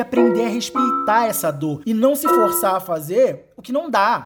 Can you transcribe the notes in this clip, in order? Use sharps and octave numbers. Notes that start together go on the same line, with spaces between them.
F4 B4 E5 F5 G#5 A#5
C#4 G#5 C6 D#6 E6
F4 C5 F5 B5 E6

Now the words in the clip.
aprender a respeitar essa dor e não se forçar a fazer o que não dá.